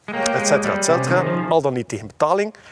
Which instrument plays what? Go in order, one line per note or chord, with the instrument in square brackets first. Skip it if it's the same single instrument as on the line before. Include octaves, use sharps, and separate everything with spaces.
[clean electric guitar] G#3
[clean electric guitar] A#3 [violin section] G4 C#5 G5
[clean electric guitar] G#3
G3
[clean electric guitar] C3 [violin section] C#4 G#4 C5
[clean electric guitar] D#3
F3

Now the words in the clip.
etc. etc. Al dan niet tegen betaling,